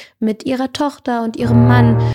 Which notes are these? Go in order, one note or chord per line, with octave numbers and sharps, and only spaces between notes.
D#2 A#2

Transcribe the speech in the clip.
mit ihrer Tochter und ihrem Mann